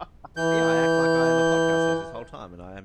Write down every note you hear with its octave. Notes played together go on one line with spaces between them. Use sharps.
E3 G6